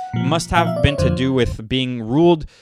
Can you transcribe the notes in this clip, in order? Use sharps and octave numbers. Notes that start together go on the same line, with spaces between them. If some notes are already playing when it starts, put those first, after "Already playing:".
Already playing: F#5
A#2 F3
A#2 F3 F5
E5
D5
C#5
F2 D3 F3 C5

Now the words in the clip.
It must have been to do with being ruled